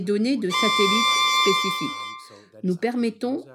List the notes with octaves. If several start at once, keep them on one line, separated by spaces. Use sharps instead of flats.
C6 D6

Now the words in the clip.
données de satellites spécifiques. Nous permettons